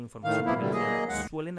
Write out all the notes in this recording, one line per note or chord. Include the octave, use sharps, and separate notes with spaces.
A2 D#3 F5
F3 A#3 B3 E4
B2 D3 G3
F#3 A#3 G#4 D#5
D#2 G#2 G#3 F#5